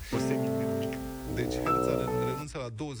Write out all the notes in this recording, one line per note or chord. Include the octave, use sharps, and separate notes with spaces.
C3 G3 A3
B1
E6
A4